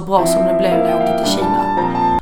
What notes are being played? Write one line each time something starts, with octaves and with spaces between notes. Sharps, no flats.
F3 C4 E4 E5
F3 A#3 E4 F5
G5
F5
G5
A#2 G3 D4
A5
A5
A#2 F3 C4 A#5
A5